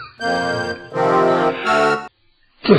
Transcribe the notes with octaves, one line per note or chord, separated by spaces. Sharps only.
F2 A#3 G6
C3 D#3 F3 C4
D2 A3 F#4 E6 F6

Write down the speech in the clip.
तो